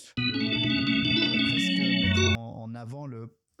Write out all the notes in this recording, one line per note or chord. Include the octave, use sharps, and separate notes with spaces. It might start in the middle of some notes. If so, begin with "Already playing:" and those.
B2 B3
C#4
A3
D4
B2
C#4
A3 C#4
D4
B2
E4
D4
A3
C#4
F#3
A3
F#2
F#4